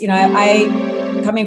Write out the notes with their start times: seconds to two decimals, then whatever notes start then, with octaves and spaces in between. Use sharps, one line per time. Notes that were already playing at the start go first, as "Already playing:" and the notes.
0.13 G3 A3 C4 G4 C#5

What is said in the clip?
you know I, coming